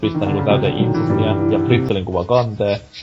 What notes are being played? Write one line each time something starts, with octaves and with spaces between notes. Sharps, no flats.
E3
D#3
D3
C#3
C3 F#3
D3
D#3 F#3
E3
G2 G3
E3
C3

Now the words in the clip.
pistää niinku täyteen insesmiä ja Fritzelin kuva kanteen.